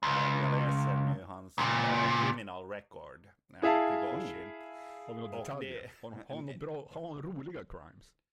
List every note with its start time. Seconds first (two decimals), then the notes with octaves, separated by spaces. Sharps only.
0.03 C#2
1.58 C#2 A#2
3.62 E4 G#4 E5 F5 A5